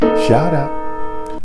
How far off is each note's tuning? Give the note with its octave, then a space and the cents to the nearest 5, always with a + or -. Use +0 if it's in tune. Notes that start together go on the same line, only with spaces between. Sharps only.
B3 -35 D#4 +0 A4 +0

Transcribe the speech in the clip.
Shout out.